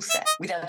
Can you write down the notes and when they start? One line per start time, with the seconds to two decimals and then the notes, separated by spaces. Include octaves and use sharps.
0.10 E5
0.26 D#5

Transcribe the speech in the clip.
set without